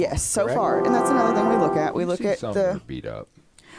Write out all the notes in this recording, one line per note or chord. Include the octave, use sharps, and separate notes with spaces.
C3 E3 F3 G3 B3 G4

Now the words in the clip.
Yes, so correct? far, and that's another thing we look at. We You look see at some that are the beat up.